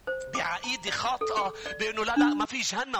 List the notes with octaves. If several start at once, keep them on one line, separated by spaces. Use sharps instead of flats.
C5
D6
A#5
D5
A4
G#4
D5
D4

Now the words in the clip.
بعقيدة خاطئة بأنه لا لا ما في جهنم.